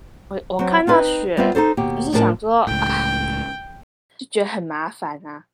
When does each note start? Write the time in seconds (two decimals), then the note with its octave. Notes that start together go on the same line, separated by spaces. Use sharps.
0.59 F#3 C4
0.87 C4 D#4 B4 D#5
1.37 G3 B3 C4 F4 C5 E5
1.55 D#4 F#4 A4 C5
1.77 D#2 B2 G4
2.13 A2 F3 D4 A4 A#4 A5
2.67 C#2 A2 G5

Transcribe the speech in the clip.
我我看到雪，我是想说啊，就觉得很麻烦啊。